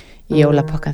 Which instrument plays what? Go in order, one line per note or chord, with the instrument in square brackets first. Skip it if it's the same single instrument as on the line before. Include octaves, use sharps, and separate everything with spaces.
[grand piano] D#3